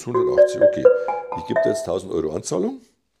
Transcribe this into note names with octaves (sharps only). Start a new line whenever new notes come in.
F#4
D5
D5
B4
G#5
A5
E5